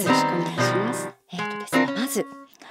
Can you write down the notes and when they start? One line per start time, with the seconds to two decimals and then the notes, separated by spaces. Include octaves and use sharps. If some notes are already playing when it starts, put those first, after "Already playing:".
0.06 D#3 G3 B3 C4 A#5
0.58 B2 D#3 F3 G3
1.39 G#3
1.72 E3 B3 C4 D4 F4 A#4
1.88 C#4